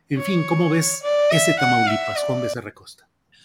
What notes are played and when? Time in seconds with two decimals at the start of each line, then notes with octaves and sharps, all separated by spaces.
0.17 C#5
1.02 D5
1.31 E5
1.59 F#5
1.87 E5
2.16 D5